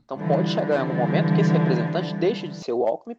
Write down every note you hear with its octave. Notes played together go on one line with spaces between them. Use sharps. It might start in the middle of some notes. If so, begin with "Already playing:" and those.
D3 E3 F3 G3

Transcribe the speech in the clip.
Então pode chegar em algum momento que esse representante deixe de ser o Alckmin e